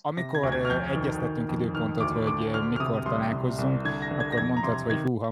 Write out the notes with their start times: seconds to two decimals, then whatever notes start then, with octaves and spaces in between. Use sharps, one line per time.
0.17 C3 A#6
0.35 G#6
0.43 D2
0.52 G#6
0.65 F6
0.70 F2 G6
0.96 D#3
1.22 D#3
1.49 F2
1.74 D#3 F6
2.00 D2 D6
2.27 D3 D6
2.54 D3 F6
2.76 F6
2.80 C3 D#6
3.06 C2 C6
3.32 C3
3.58 C2
3.85 D3 G#6
4.02 A#6
4.11 D3
4.20 G#6
4.32 A#6
4.37 F2 G#6
4.57 A#5
4.63 C3 C6
4.90 D#3 G#6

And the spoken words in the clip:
Amikor egyeztettünk időpontot, hogy mikor találkozzunk, akkor mondtad, hogy húha,